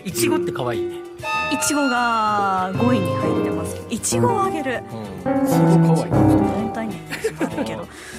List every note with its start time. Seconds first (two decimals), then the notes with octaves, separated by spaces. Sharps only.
0.14 F4
1.23 D#5 A5 D#6
1.59 F6
2.39 A4
2.75 G#2 C3 C5
3.22 F#2 F3 G3 D#4 G#4 A#4
4.12 A#2
4.29 G4
5.26 C4 C#4
5.51 E3 F#5 A5
6.11 C2 G#2 C#4 G4
6.41 G4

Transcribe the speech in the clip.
いいちごってかわいいね いちごが5位に入ってますけどいちごをあげる。いちごかわい。いちょっとバレンタインのイメージもけど